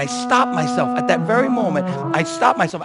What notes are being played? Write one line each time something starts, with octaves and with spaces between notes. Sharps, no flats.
B3
E3
A3
B3
F#3
F#3
C#3
E4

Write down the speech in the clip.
I stopped myself at that very moment. I stopped myself.